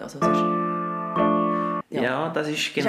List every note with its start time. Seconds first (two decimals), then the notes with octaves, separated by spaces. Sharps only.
0.22 F3 A3 D4 D6
1.16 F3 A3 D4 C#6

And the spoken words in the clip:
Also es ist... Ja, ja das ist genau...